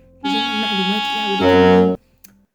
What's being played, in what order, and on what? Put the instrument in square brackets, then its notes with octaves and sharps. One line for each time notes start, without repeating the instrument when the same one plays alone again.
[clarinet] C#4
[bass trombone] F#2 [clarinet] F#3